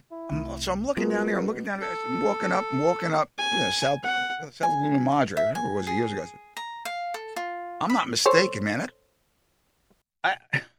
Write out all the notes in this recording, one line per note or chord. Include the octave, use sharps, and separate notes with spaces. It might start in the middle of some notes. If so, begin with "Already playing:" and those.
E4
C2 A3
B2 G3 B3 F4 G#4 A#4
A4
G#5
F#5
G#5
E5
G#5
G#4
A#5
F5
A4
F4
B5
A4 C5 C#5